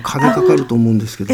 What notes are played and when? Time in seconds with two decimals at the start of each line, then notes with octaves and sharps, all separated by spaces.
0.19 A#5
0.28 E5
0.36 F#4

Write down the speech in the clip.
金かかると思うんですけど。